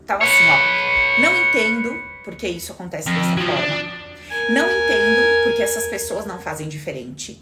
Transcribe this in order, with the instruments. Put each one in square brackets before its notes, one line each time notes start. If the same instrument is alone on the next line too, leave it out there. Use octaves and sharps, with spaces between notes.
[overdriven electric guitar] B4 C#5
F2
F3 F#3
D4
[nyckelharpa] A#4 G#5